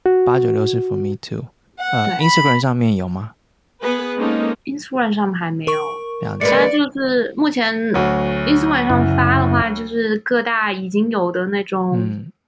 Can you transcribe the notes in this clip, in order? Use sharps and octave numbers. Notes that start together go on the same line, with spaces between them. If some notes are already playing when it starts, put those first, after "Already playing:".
F#4
F#5
B5
B3 G#4 B4
G#3 A#3 C4 C#4 D#4 A4
A#4 C#6
G#3 A#3 B4 D5 C#7
D2 F#3
F#2 C#3 E4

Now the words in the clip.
八九六是 for me too，呃，Instagram 上面有吗？Instagram 上面还没有。了解。现在就是目前 Instagram 上发的话，就是各大已经有的那种、嗯、